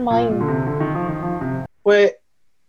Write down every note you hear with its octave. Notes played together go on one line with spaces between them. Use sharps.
A#2
A#2
D3
C3
D3
D#3
F3
D#3
F3
C3